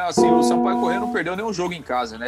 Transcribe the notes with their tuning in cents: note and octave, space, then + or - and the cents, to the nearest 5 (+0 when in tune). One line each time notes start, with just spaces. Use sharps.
B3 -35 F4 +0 A4 +0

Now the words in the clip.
Assim, o Sampaio Corrêa não perdeu nenhum jogo em casa, né?